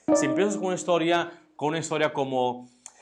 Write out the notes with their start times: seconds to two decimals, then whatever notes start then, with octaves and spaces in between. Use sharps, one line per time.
0.08 D#4 D5